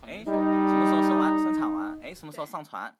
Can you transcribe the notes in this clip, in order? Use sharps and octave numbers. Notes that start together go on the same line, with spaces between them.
G3 D#4